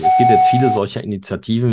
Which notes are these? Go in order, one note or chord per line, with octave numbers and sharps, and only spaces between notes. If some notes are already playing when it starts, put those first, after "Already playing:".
F#5